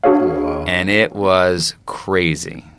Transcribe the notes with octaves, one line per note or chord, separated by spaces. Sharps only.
D4 F#4 G#4 C#5 F5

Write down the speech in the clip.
Wow. and it was crazy.